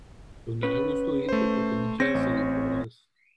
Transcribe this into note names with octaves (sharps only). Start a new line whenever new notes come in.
C#4 B4
A3 C5
C4 C5 C#5 A#6
A1